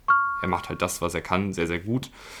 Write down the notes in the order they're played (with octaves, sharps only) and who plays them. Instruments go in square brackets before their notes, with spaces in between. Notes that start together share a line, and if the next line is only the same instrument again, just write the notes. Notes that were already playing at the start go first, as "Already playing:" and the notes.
[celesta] C#6 F6